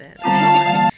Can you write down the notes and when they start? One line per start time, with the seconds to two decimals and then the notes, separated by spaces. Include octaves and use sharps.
0.23 D3 G3 C4 F4 F5 A5
0.65 E3 G3 A#3